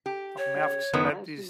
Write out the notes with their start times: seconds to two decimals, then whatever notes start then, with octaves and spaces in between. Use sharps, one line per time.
0.06 G4
0.38 C#5
0.93 F#2 D#3 B3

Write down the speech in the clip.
Θα έχουμε αύξηση δηλαδή της...